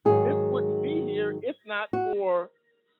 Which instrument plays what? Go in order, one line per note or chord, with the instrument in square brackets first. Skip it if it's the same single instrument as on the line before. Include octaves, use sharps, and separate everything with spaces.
[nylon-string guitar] G#2 D#3 F#3 G#4
F#4